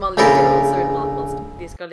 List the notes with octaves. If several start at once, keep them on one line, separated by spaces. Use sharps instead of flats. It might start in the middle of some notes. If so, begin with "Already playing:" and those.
A#1 C#3 E4 G4 A4 A#4